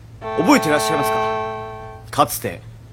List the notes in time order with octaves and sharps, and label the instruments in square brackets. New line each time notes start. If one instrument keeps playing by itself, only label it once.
[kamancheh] A3 G5